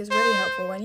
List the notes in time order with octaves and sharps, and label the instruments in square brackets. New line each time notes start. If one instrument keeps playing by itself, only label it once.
[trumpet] C5